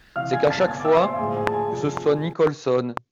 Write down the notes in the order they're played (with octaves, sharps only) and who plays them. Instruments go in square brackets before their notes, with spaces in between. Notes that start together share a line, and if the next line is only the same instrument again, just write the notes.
[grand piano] C3 E3 F5 F6
G#5 G#6
A5 A6
B2 G#5 G#6
D6
E5 E6
C5 C6
F5
A2 F3 G#4 G#5
G#4 G#5
A5
G#4 G#5
C3 F3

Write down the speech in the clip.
C'est qu'à chaque fois, que ce soit Nicholson,